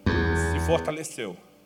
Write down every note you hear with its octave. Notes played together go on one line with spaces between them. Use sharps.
E2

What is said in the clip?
se fortaleceu